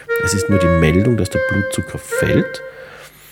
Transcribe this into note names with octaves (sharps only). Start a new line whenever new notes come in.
A#4
C#5
C5
A#4
C5
C5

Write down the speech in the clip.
es ist nur die Meldung, dass der Blutzucker fällt.